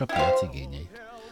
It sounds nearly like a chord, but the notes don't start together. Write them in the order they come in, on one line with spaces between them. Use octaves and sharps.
E4 G4 F5 C5